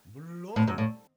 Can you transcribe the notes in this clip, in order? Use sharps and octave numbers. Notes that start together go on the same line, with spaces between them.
A2
F#2
A2